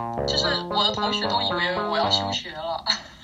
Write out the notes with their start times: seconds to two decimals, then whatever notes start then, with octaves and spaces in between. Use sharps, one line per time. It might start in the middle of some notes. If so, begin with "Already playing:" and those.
Already playing: A#2
0.18 C#2
0.44 F3
0.71 G#3 C#5
0.89 C5
0.97 G#3
1.06 A#4
1.24 G2 C#5
1.50 F3 C#5
1.76 G#3 E5
2.04 G2